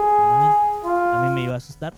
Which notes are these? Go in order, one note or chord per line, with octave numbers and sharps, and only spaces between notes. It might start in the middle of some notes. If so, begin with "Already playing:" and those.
Already playing: G#4
F4